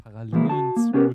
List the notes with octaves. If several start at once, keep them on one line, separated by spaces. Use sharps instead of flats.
E3 F3 G#3 A#3 E4
F#4 A5
A#3
B3 C#4 G4 A#4